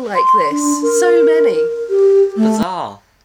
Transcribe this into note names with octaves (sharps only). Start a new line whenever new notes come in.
C6
D4
A#4
G4
A3